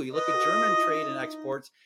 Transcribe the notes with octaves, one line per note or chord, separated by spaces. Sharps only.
B4 D#5
F#4
E4
F4
E4
D4
D#4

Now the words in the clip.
You look at German trade and exports